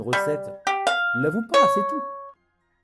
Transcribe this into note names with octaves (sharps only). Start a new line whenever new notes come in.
G3
G4
F5
C#5